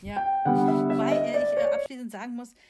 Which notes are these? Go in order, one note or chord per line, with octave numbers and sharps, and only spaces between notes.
G5
D3 G3 B3 F#5
E5
E5
D#5
D5
C#5